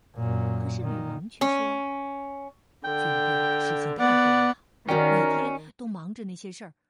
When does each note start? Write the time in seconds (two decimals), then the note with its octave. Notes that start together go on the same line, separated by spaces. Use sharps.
0.16 F#2 A#2
0.81 A#2 D#3
1.41 C#4
2.85 D3 G5
4.00 B3 D5 F#5
4.89 D#3 C#4 F#4 A#4 D5 G5